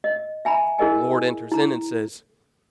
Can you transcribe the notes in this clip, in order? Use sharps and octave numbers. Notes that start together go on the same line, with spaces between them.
D#5
E5 G#5 A#5 B5
E4 G#4 A#4 D#5 G#5
E4 A#5